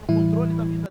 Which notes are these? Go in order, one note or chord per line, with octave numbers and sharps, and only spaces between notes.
A2 E3 G3 E4